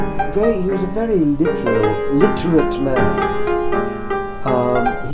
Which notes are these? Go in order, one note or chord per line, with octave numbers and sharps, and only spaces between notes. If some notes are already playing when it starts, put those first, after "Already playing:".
Already playing: C3 D#3 G3 G#5
G5
D#5
C#3 G3
C#3 G3 A#4
C5
A#4
G#4
C3 F3 G#3 G4
F4
C3 F3 G#3 G4
G4
G#4
F4
A#2 G#3 G4
G4
A#2 G#3 G#4
F5
G5